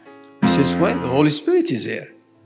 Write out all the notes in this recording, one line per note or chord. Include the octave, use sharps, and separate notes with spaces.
F2 F3 C4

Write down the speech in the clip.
I says, why? The Holy Spirit is there.